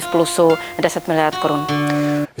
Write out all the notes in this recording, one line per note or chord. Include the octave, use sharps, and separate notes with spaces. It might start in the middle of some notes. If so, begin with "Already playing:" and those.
F4
F5
F#4
D3